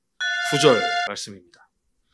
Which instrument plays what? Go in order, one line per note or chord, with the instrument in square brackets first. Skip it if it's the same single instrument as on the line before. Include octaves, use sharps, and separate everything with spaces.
[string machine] F5 [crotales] F#6 A6